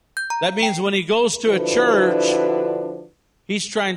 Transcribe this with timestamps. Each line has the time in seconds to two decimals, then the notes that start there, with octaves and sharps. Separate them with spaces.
0.17 G6
0.30 A#5
0.63 G5
1.47 D3 F3 D4 E4 F#4 B4